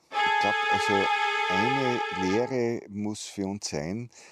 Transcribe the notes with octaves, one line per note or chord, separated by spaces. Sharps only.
G#4 A4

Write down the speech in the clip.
ich glaube, also eine Lehre muss für uns sein,